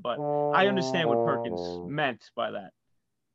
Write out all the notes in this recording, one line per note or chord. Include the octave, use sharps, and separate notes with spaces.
D3
C3
A#2
F2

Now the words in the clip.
But I understand what Perkins meant by that.